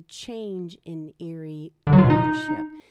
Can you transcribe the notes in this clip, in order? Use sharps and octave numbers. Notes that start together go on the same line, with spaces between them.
D3
F#3
F4
B2
D#4